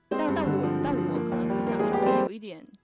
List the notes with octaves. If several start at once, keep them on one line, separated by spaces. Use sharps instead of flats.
G#3 C4 C5
G2
D3
F3
F3
F3
A#3
D#2
G3
A#3 A#4
G#3 G#4
A#3
G4
G3 C4 C5